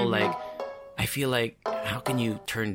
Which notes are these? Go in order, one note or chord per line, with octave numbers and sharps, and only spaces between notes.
D#3 F3 B3
C#5
A3 C5
G3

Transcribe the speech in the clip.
Mm-hmm. Like, I feel like how can you turn